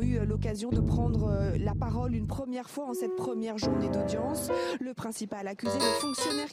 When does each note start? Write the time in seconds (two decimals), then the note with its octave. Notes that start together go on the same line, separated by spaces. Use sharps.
0.02 G1
0.72 G1 D#2 A2
2.87 F#4
3.62 E2 G#2 C3 C#4
3.89 D5
4.48 F4 B4 C5
5.65 G2
5.80 E4 G#4 A#4 C#5
6.00 D6
6.18 C4 B4
6.30 G#4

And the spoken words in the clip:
eu l'occasion de prendre euh, la parole une première fois en cette première journée d'audience. Le principal accusé, le fonctionnaire